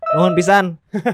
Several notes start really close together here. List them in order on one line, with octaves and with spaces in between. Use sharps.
E5 E6 D#5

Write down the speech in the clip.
Nuhun pisan.